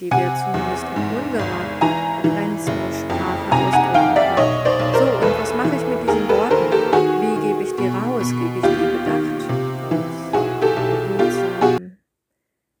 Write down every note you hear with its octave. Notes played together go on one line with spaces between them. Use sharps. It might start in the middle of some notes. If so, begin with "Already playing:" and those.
C3 F#5 G#5
E2
G#2
G#1
E3 G#5 A#5
E3
F#1
F2
C3 G#5 A#5
F#5 G#5
D#3 F5 G5
D5 E5
B1 C#5 D#5
C5 D5
B1
A#4 C5
E2 A4 B4
E3
D#2 G#4 A#4
A4 B4
D#3 A#4 C5
G4 A4
D#3 F#4 G#4
D#3
B2
B2
D#2 F4 G4
D#3
C3
E3
B1 F#4 G#4
G4 A4
B1
B2 F4 G4
B2 F#4 G#4